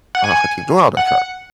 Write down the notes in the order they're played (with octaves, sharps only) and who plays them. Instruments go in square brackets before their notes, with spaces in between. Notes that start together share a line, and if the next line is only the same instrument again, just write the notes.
[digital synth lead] F#5
G#5
F#5